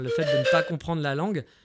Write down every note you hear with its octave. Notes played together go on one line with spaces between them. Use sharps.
A#4
D#5
D5
C5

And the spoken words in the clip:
Le fait de ne pas comprendre la langue